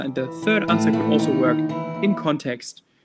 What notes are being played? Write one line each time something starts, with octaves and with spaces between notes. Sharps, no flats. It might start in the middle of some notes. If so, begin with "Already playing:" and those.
Already playing: F2
E3
E3
D#2 A2 A3
A2 E3 A3
D4
D#2 D#3 D#4
D#2
D#2 E3 E4
D#2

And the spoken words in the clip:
And the third answer could also work in context.